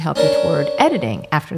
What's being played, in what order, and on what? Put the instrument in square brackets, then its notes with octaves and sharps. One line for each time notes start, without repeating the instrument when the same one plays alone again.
[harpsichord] C#4 D4 A#4